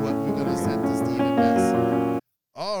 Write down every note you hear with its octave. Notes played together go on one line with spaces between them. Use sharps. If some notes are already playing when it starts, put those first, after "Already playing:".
Already playing: A2
C#4
G#3
F3
A2
C#4
A#2
C#4
A#3
F#3
A#2
C#4